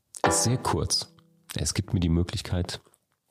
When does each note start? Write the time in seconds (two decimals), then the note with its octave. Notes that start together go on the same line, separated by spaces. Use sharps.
0.24 E3 G3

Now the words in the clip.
ist sehr kurz. Es gibt mir die Möglichkeit,